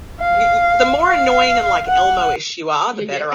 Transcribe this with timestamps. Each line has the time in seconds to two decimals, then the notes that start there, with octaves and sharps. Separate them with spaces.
0.20 F5
1.04 F5
1.88 F#5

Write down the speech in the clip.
Yeah. Y- y- The more annoying and like Elmo-ish you are, the better yeah.